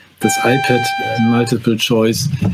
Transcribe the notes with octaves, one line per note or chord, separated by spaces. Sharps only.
G5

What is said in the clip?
das iPad äh, Multiple Choice